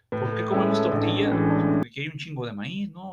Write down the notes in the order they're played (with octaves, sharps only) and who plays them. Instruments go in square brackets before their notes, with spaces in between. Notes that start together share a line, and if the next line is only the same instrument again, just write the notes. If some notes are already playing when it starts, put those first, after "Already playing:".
[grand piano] A2 [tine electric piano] B4
[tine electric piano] A4
[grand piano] G#3 C#4 E4 [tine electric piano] A4
[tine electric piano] A4
[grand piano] A1 [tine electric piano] D4
[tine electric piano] C#4
[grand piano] A2 E3 G#3 [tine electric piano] C#4
[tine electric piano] D4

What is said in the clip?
¿por qué comemos tortilla? Pues porque aquí hay un chingo de maíz, ¿no?